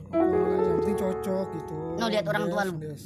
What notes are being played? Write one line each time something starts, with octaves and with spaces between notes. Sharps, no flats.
E4
F#4
G#4
G#4
A4